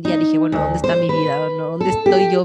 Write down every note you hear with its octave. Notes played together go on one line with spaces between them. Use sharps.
D#4
D2
C5
B4
A4
G4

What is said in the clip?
día dije, bueno, ¿dónde está mi vida? ¿Dónde estoy yo,